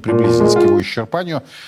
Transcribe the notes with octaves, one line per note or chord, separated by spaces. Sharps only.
A#2
A#2
G#3
F4